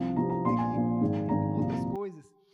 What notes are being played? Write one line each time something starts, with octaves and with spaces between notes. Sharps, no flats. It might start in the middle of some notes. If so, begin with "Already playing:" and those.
Already playing: C2 C3 F3
C2 C3 F3 A#5
A#5
A#1 A#2 F3 C6
G#5
A#1 A#2 F3
G#1 G#2 D#3
G#1 G#2 D#3 A#5
C2 A#2 F3